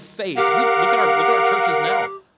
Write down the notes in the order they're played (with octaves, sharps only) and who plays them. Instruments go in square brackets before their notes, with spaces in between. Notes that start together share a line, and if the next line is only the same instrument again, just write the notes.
[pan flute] G4 [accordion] A#4 F5 F#5